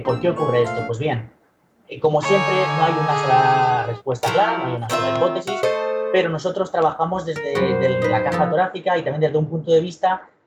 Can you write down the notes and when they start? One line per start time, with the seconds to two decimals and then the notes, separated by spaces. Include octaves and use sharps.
0.05 A#1 C4 E6
0.25 A3
0.36 A#2 A#4 B4 G#5 C#6
0.64 C5 E5 F5 A5
0.78 A#1 C#5
2.23 D3 D#4 C#5 G#5
3.09 G#4
4.23 F3 F#3 E4 A#4
4.90 D#3 C4 F4 E5
5.47 F#4 E5 F5
5.63 A3 A4 C5 D#5
7.36 A#4
7.55 F#2 G3 F#4 C5
8.02 D#4 B4
8.32 F3 B3 A4